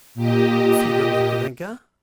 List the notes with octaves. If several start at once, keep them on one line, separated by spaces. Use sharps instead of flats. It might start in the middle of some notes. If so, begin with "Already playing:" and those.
A#2 G4 D#5